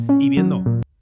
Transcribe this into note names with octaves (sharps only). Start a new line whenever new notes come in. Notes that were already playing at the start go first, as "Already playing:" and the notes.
Already playing: A#2
C#4
F#3
A#2